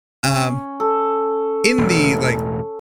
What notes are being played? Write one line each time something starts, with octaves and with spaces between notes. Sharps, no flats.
C#4
A4
E1 A1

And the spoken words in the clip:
Um, in the like